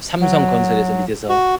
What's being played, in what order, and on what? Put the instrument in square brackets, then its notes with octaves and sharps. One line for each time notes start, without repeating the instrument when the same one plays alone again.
[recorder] F#3
[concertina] F#4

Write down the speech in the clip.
삼성 건설에서 밑에서